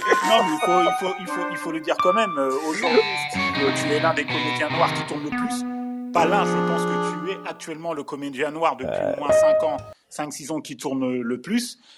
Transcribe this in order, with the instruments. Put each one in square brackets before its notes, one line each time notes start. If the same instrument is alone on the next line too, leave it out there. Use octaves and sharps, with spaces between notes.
[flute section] C6 F#6
F#5 A#5
F#5 D#6
G5
D4 C5
[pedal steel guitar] D6
[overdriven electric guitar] F#5 A5
F#2 C#5
C3 D#4
B2 B3
C3 D#3
[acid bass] B3
[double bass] F3 [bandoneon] D4 G#4
[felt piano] D#5